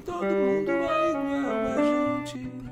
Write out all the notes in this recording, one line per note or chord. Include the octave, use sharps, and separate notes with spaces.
G3
C#4
D#5
C#4
A3
D4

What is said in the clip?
todo mundo é igual a gente,